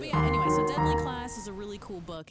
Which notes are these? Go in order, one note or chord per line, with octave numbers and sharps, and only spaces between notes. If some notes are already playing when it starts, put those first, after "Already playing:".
D#2 C6
D#3 F#3
D#2 A#5